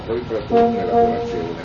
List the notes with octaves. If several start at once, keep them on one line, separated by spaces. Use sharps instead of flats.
A#3
A#3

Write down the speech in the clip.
poi in Platone un'elaborazione